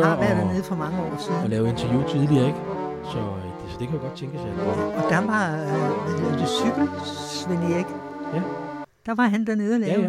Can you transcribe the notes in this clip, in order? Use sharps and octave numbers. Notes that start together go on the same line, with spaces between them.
G3
D#2 F#3
D3
D3
D#2
G3
D#2 F#3
D3 G#3
G#3
D3 G3
D#2
D#2 F#3
F3
D3 E3
F3
D3 E3
D#2
D#2 F3
D3
G3
D3 F#3
D#2
D#2 F3
D#3
D#3
D#2
D#2
D#3
D#3
D#2
G#2 G3
A3
D#3 G#3
D#3 A3
F#3
G#2 G3
G#2
D#3
D#3
C4
B3
G#2 A#3
A3
F#2 G#3
D3 A#3
D3 B3
F#2 C4
F#2 D4
D3
D3
F#2
E3
C#3
F#2
F#2
E3
C#3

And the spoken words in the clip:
Jeg har været og, dernede for mange år siden. Og lavet interview tidligere, ikke? Så øh, det, så det kan jo godt tænkes, at det... Ja, og der var, øh, hvad hedder det, cykel Svend Erik. Ja. Der var han dernede og lavede ja, ja.